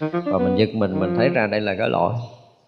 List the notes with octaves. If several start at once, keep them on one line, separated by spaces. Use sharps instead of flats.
D#3
F3
D4
B3
D#3
F3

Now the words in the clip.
và mình giật mình mình thấy ra đây là cái lỗi.